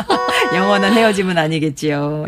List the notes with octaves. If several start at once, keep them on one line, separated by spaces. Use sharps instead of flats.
F#4 B4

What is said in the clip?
영원한 헤어짐은 아니겠지요.